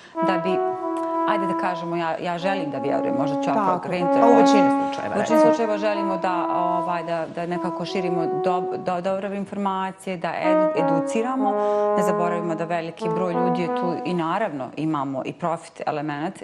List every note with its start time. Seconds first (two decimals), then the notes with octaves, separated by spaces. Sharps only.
0.16 E4
0.48 F#4
0.80 E4
2.40 C#4
2.73 C#4
4.01 C#4
5.30 D#4
5.95 E4
6.27 E4
7.54 E4
7.87 F#4
10.44 D#4
10.77 C#4
11.40 G#3
13.01 A3
13.33 B3
13.66 B3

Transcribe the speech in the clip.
da bi ajde da kažemo, ja, ja želim da vjerujem, možda ću ja okrenuti. Pa u većini slučajeva, U većini slučajeva želimo da, ovaj, da, da nekako širimo do, do, dobre informacije, da edu, educiramo. Ne zaboravimo da veliki broj ljudi je tu i naravno imamo i profit element.